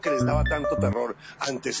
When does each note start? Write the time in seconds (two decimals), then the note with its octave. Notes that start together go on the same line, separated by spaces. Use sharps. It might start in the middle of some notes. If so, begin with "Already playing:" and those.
0.07 D5
0.21 B2
0.33 B1
0.46 A6
0.64 D5
0.78 G2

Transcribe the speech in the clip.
que les daba tanto terror antes.